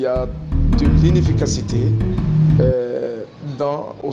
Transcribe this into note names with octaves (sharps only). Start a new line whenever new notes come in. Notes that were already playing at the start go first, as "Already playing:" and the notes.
D#3
D#1
A#3
D#2
E2
A2
G2
A2
F#3
D#3
A#1